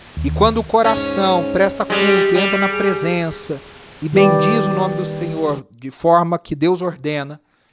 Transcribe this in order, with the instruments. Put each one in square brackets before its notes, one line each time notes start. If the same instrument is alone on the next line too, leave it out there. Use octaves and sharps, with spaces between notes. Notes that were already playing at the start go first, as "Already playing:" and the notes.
[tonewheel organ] D#2
[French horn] G#2 [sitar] C#4
[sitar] G3 G#3 [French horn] G4
[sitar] G3
[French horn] G#4
[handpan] D#3 G3 A#3 G4 B4 D5